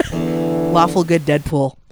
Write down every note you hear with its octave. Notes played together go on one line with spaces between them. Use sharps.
E2 D3 E3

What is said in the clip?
Lawful good Deadpool.